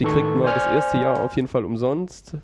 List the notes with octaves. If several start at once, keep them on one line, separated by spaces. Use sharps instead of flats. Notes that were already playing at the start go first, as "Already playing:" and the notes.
A2 D#3 D#4 A4 B4 C#6
C5 D5 G#5 F6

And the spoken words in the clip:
Die kriegt man das erste Jahr auf jeden Fall umsonst.